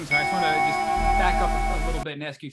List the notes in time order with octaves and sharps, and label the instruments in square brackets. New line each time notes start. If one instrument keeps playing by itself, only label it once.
[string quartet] A3 E4 F#4 [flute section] G5 [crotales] C#7
[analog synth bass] E1